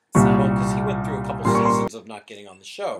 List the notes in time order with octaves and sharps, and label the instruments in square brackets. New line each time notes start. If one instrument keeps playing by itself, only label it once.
[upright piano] C2 A#2 G3 C#6
A#2 G3 A#3 C6
C#6
C6